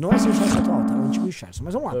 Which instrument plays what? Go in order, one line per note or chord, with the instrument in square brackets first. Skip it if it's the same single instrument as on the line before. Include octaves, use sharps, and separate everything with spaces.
[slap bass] G3 A3 C4 C#4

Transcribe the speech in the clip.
Não é esse Richardson atual, tá? É o antigo Richardson. Mas vamos lá.